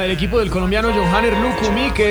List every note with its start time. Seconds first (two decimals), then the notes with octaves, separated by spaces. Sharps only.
0.86 A#3 C5 A#5
1.31 C#3 A#3